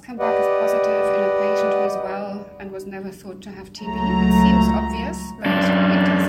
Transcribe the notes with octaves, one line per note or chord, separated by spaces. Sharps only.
G4 B4 D5 D#5 F#5
C#2 F#3 A3 A#5
F#2 D4